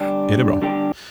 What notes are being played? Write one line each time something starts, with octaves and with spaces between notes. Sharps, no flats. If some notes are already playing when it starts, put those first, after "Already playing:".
Already playing: D3 G3 D4 G4
D3 G3 D4 G4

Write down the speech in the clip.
Är det bra?